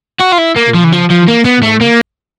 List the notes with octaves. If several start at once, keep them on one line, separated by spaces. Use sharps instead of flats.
F#4
F4
E4
A#3
F3
E3
F3
F3
A#3
B3
A3
A#3